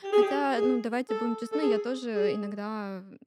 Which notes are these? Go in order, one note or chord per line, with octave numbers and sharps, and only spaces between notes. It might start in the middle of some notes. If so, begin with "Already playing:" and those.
G4
G#4
G4
G#4
A4
A4
G#4
G#4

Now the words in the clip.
Хотя, ну, давайте будем честны, я тоже иногда